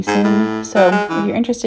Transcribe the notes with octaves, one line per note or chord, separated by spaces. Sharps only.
G#2
A2
F#3
G#3
E3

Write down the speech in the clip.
soon. So if you're interested